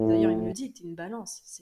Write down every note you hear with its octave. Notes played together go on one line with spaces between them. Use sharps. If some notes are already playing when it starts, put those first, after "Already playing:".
Already playing: A2